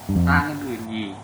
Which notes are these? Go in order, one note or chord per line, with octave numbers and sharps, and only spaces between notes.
G2
F2